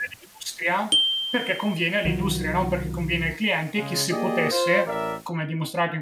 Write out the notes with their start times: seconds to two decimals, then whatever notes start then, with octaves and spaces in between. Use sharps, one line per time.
0.92 G7
2.05 C2 D#3 F3 F#3
3.77 C#3 G#3
4.11 A#3 G4 G#4 D5 D#5
4.51 F4 C5
4.87 A1 A2 A#4 D5 E5